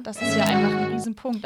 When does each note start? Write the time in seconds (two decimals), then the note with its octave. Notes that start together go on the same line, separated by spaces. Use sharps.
0.20 G#2 D#3 G#3 C#4 E5
0.52 F#4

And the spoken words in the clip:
das ist ja einfach ein Riesenpunkt.